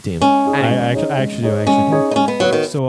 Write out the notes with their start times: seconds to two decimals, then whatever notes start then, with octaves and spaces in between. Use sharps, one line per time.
0.20 G#3 C#4
0.45 D#4 G#4 C#5
0.69 G#3
0.94 D#4 G#4 C#5
1.18 G#3
1.43 D#4 G#4 C#5
1.67 G#3 C#4
1.91 D#4 G#4 C#5
2.11 D#4
2.16 G#3 C#4
2.28 B3
2.40 F#3 B3 F#4 C#5
2.53 D#3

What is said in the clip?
teams? I, I actually I actually do. I actually do. So